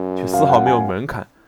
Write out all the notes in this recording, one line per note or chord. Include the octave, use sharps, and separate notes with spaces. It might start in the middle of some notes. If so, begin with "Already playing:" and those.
Already playing: F#2
F5
F#5
G#5